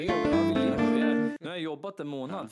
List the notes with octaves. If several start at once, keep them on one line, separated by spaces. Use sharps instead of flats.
A3 F4
D4
G2 E4
A3 C4
A#3 D4
D4